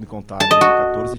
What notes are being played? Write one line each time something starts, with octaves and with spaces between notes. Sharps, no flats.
A5
D#5
F#4